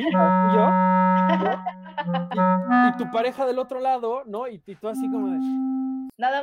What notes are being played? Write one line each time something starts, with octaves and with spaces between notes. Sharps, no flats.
F#3
F3
F#3
B3
C4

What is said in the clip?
así yo, ¿no? y, y tu pareja del otro lado, ¿no? Y, y tú así como de... Nada